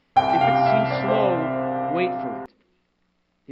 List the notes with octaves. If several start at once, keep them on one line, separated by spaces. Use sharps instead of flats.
C2 G5
C3 F5
C2 E5
C4 D5
C5
C4